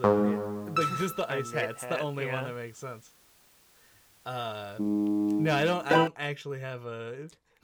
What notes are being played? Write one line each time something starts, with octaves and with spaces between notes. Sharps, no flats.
G#2
E6
G#2
E3 B4 G5 B5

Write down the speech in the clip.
a knit? Like just the ice hat's the hat, only one that makes sense. Uh, no, I don't. I don't actually have a